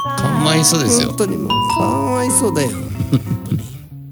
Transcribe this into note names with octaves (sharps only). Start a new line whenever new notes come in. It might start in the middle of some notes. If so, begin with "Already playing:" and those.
Already playing: C#6
G3
E4
E4
C#4
G3
A#2 B5
A#5
E4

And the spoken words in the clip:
かわいそうですよ。本当にもうかわいそうだよ